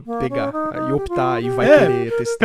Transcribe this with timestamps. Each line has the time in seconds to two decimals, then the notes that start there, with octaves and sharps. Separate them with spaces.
0.06 A#3
0.30 C#4
0.52 D#4
0.74 D#4
0.97 G4
1.09 F4
1.42 G4
2.10 A#4
2.25 A#4